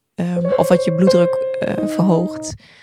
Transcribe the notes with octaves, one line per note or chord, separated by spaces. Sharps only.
C5
C#5
C5
C5
C5
D#4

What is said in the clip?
um, of wat je bloeddruk uh, verhoogt.